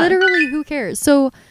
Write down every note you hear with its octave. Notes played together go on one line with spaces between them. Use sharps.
F#6
B6
A6
D#7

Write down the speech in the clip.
literally, who cares? So,